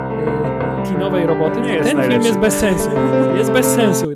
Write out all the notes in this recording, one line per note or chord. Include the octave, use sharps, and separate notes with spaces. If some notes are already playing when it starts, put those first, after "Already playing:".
Already playing: C2 C3
A3
C2
C3
C2
G3
D3
D4
G4
G3
D3
D4
G3
A4
G3
D4
G3
A3
C3
C4
C3
A3
C3
A3